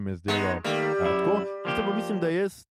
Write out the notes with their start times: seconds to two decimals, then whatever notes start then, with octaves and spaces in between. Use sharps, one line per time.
0.28 G#3 B3 D#4
0.64 D#3 G3 A3 A#3
1.01 F#2 E4
1.65 F3 A#3 G4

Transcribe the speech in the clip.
mi je zdelo. Uh, tako, sicer pa mislim, da, jaz,